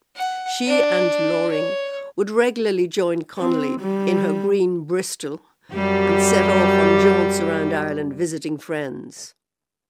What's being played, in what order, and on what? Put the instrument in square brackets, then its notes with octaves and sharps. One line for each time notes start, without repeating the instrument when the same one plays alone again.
[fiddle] F#5
D4
C#5
[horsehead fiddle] C4
G3
[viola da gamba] F#2 G3 G4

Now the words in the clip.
She and Loring would regularly join Connolly in her green Bristol and set off on jaunts around Ireland visiting friends.